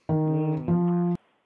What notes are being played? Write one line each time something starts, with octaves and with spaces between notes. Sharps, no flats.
D#3
F3